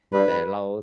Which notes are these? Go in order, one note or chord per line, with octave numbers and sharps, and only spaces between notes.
G2 B4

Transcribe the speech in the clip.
แต่เรา